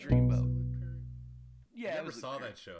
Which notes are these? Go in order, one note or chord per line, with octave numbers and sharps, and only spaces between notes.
B1 B2